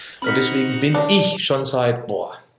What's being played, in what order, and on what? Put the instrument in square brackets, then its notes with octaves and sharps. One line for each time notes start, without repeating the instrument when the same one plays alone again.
[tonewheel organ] C4 [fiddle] D#4 F#4 [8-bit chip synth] B5 F6 B6
[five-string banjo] D4 [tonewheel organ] D5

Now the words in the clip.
Und deswegen bin ich schon seit, boah,